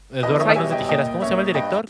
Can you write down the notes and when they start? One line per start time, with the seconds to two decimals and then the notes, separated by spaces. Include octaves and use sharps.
0.23 E2 B4 D#5
0.39 C#5 E5
0.55 B2 G3 E5 G#5
0.72 D#5 G5
0.89 A#2 D#5 G5
1.22 A#3 C#4 C#5 E5
1.55 G2 D#5 G5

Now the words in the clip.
dos hermanos de tijeras. ¿Cómo se llama el director?